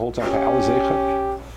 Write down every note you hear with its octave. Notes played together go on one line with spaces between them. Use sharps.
C#4 G4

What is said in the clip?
holds on to our Zeicha,